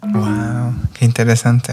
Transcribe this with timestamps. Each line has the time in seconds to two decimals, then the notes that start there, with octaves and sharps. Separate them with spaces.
0.03 G#3
0.14 F#4
0.26 D#4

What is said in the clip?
Wow, qué interesante.